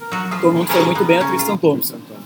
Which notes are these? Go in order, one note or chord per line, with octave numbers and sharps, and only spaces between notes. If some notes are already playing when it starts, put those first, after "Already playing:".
Already playing: A#4
F#3 F#4
F3 F4 D#6
C#3 C#4 A#4
B2 B3
A#4
C#3 C#4
F4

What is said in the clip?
Toronto foi muito bem a Tristan Thompson.